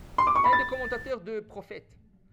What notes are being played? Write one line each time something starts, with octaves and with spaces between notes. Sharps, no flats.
C6
D6
C#6
B5
A6